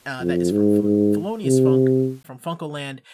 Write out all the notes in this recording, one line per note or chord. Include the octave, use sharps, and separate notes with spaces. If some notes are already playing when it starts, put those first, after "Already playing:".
F2
G#2
G#2
C3